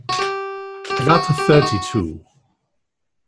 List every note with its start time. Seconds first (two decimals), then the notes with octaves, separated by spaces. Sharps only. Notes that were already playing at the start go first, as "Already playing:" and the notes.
0.09 F#4
0.19 G4
0.90 G4
1.10 G4
1.14 F#4
1.38 G4
1.53 D#4
1.62 F#4